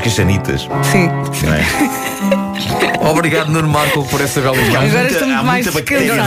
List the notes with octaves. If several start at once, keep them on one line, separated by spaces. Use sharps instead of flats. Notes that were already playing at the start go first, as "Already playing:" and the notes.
Already playing: F#3 A3 D4
C3
C#3 F3 G#3 C#4 E4
C4 E4 G#4
G3
F3 G#3 B3